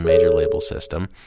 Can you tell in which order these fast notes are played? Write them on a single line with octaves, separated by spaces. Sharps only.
G#4 C#5 A4